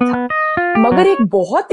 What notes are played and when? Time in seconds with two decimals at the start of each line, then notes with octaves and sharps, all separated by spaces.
0.01 B3
0.13 B3
0.30 D#5
0.57 F4
0.75 G4
0.92 F#3
1.06 C#5